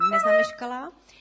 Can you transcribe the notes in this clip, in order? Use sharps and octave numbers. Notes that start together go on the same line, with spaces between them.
E6
E5
D#5